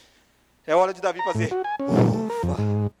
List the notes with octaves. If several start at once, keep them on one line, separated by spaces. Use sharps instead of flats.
A#5
A2
F#4
G#5
C#4
A#2
A3
A#4
F2
G#2